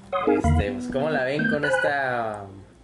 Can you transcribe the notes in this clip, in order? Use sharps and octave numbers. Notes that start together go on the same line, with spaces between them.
C#5 F#5 C6 D#6
C4 D#4 G#4 A#4 F5 G#5
E2 D3 D#3 A#3 F5 B5
B3
A3 B3 G6
C5 G#5 B5 F#6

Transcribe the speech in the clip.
Este, pues cómo la ven con esta